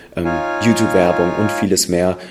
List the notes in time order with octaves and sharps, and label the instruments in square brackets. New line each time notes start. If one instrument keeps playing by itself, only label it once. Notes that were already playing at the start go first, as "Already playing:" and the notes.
[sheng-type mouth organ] D#4 F4 C#5 F5 G#5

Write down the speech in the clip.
ähm, YouTube-Werbung und vieles mehr.